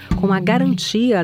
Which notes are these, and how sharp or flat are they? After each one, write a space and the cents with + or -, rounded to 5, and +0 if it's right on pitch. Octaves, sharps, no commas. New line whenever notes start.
D#3 +0 F#3 -25